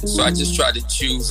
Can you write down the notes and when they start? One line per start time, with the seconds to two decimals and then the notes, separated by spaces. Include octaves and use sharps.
0.03 G#3
0.14 D#4
0.25 F3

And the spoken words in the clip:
So I just tried to choose.